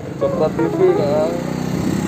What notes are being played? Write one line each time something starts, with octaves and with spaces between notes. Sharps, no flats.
C#5
C#2 C#3 G3 C5
A#4
G#4
E4
F4
G4
E2 C3 G3 G#4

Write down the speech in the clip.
Coklat TV kan.